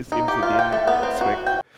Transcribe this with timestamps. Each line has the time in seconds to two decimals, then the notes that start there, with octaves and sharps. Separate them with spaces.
0.12 D#4
0.28 G4
0.43 F4
0.59 G5
0.72 A3
0.87 B3
1.03 C4
1.21 F#4
1.46 G5